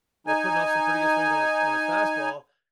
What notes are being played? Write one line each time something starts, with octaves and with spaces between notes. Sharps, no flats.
D#4 G#5